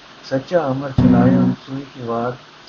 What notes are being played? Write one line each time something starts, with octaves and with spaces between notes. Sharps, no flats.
B2 F#3 C4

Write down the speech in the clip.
ਸੱਚਾ ਅਮਰ ਚਲਾਇਓਨ ਸੂਈ ਕੀ ਵਾਰ